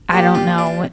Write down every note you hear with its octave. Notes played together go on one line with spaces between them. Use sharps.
A#2 G4
F4
D4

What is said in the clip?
I don't know.